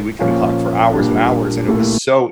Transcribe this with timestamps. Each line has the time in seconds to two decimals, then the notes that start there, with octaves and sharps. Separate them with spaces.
0.19 A#2 F3 C#4 F4
0.93 A#2 G3 D4
1.67 A#2 A3 E4 G4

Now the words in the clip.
we could have talked for hours and hours. And it was so